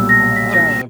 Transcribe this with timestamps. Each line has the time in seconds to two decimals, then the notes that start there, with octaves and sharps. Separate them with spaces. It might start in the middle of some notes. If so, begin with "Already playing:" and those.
Already playing: B1 A#2 G3 E6
0.09 A#6
0.36 B6
0.54 A#6